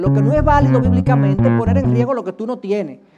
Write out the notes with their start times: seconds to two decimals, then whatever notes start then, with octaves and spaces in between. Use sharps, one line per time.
0.06 C#3
0.37 D#1
0.62 C3
0.85 F#2
1.07 C#3
1.39 A#2
1.66 F#2
1.84 B2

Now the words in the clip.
Lo que no es válido bíblicamente es poner en riesgo lo que tú no tienes.